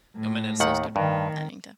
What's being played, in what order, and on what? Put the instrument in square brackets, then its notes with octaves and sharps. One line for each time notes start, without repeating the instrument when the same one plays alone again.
[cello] A2
[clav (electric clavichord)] D#2 D#3 F#5
[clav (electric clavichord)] G2 [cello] D#3